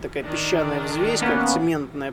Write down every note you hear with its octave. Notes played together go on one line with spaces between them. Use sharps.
D#3 D4
A#3 B3 C#4